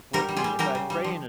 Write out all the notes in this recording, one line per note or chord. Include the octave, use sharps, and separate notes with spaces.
G3 G4 A#4
G3
F4 G#4
G3
G3 G4 A#4
C#3
G3
F3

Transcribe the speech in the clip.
14, If I pray in a